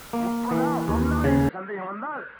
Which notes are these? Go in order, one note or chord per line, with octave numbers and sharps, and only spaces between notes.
A#3
E3
D#2
C#3